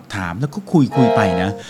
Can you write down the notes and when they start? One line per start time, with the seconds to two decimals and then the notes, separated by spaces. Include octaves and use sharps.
0.92 A#3 C5 E5 G#5